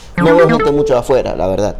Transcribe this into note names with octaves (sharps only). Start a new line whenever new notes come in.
F3
D4
G4
A#3
A4